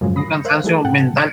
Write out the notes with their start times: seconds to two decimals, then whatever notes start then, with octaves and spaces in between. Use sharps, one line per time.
0.01 F#2 A2 C#3 F3 F#3 G#3
0.16 B5 D#6 A#6 C7
0.45 A#4 C5 E5 F5 F#6
0.64 G3 A3 E4 G#4 A4
0.85 A2 F#5 G5 A5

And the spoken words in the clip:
un cansancio mental